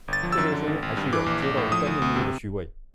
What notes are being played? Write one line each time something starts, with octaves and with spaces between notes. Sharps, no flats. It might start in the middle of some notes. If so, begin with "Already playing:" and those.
G1 A6
F3
E6
F#2
D3
G#1
G#1
G2
E3 D6
A#1
A#1
A2
F3 D#6
D2
D2
C3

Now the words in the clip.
这些书还是有揭露专业秘密的趣味。